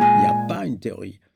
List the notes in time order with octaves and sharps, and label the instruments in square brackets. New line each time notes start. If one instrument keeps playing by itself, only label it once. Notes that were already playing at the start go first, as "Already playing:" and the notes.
Already playing: [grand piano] A#2 G#3 G#5